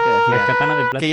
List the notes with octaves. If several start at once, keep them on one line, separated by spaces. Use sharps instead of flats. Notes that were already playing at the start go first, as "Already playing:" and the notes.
Already playing: A#4
B4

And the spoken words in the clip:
tío. Las katanas de plástico.